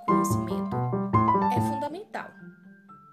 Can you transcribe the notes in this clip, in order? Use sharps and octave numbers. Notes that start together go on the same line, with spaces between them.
E3 G3 C6
A2
G3
B2
G3
A2 C6
B5
G3
A5
A2